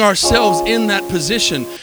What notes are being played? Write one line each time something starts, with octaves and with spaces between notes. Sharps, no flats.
F3 G#3 C#4